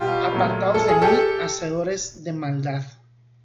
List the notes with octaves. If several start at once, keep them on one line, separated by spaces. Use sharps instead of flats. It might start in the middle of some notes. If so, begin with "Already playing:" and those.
Already playing: B2 G3 F4 G4
A#2 F#3 A3
A4
G#4
G4 A4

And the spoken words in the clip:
apartados de mí, hacedores de maldad.